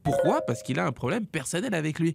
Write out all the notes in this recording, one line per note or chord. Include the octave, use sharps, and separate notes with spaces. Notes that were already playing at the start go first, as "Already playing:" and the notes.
F5
C#5
C5
D#5